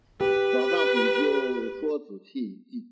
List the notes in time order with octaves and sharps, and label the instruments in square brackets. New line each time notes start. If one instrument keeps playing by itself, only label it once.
[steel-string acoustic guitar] G4 [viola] B4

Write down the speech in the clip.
法藏比丘说此气，